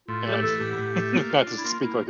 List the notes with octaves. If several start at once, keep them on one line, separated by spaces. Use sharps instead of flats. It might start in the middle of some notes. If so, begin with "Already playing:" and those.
A2 F4
A3 G4
E3 A4
A2 G4
A2
A3
A#3
F4
D4
E4
A#3 F4
A#3 E4